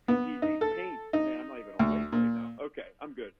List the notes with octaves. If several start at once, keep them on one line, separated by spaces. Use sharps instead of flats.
B3
D#4
A4
D#4
D2
A#2